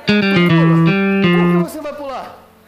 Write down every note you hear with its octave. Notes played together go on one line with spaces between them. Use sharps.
G#3
G3
F3
E3
G3
F3